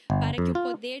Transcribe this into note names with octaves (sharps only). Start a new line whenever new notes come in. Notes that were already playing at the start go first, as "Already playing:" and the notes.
G1
F2
F4